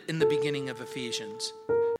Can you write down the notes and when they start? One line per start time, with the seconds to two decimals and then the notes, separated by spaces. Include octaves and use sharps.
0.21 A4
1.69 A#4